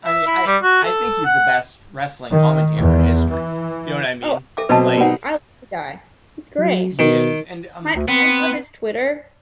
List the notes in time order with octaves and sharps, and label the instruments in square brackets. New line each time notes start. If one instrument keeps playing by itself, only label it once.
[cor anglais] E5
E4
G3
F#4
A4
F#5
[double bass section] D#3
E2
E3
[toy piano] A4 E5 D6
[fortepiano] B2 F#3 C4 [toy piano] B4 D#5 A5
[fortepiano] B2 B3 D#4 [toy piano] A#4 F#5
[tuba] F#3
[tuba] B2 [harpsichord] D#3
[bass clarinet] D2
[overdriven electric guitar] B3 [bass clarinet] C4